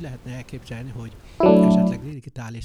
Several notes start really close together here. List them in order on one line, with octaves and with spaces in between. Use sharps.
E4 F#3 D4 A3